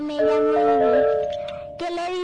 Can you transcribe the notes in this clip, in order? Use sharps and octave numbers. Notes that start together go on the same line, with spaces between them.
A4 D#5
F5
F5
D#5
D5